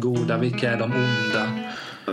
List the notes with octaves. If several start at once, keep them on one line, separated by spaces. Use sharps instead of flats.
E3
G#3
A3
G#3
G#3 B4
A3
B3